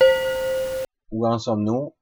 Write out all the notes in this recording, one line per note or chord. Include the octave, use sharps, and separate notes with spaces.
C5